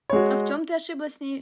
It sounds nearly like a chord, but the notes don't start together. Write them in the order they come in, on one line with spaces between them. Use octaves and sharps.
C#5 G#3 F#4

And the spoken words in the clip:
А в чем ты ошиблась с ней?